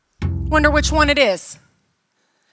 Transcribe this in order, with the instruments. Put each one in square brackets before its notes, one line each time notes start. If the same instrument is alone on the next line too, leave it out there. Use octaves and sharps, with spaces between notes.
[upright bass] C2 F2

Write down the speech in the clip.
wonder which one it is.